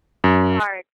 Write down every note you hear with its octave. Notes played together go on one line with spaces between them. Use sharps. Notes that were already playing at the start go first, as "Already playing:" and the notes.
F#2